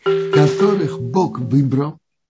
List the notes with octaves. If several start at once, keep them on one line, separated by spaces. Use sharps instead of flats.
E3 G4
E3 G4
E3 G4
E3
A3
E3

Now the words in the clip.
которых Бог выбрал